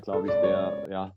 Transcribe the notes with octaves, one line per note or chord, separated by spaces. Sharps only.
A4
D5
C#5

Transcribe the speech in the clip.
glaube ich, der ja